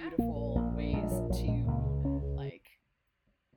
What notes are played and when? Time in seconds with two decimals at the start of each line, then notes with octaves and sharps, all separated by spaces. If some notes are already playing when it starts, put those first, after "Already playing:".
0.18 A#1 A#3
0.36 A#2
0.55 A#1 A#3
0.74 A#2
0.93 A#1 G#3
1.03 G#3
1.11 A#2 F#3
1.29 A#1 F#3
1.48 A#2 G#3
1.67 C#2 A#3
1.85 C#3
2.04 C#2 C#4
2.22 C#3